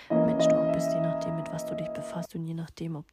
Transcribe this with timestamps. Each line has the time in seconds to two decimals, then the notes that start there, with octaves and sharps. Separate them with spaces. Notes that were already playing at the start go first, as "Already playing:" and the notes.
0.10 E3 A#3 C#4 D#5
0.39 D#5
0.69 E5